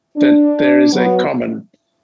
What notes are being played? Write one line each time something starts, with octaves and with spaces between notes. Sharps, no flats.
D4
F#3 B3